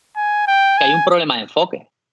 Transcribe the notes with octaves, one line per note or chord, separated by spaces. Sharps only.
G#5
G5
G#5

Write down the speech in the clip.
que hay un problema de enfoque,